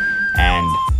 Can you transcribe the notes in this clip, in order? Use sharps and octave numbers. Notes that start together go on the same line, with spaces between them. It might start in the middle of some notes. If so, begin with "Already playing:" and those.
Already playing: G6
C6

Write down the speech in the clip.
and